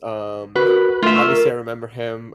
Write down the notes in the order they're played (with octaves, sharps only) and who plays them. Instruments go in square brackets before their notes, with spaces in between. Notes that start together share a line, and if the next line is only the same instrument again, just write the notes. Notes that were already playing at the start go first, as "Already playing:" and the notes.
[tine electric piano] F#4 A#4 [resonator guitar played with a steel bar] B4
[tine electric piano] A3 [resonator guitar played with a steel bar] F4 E5
[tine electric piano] C#6 E6 F6
A#4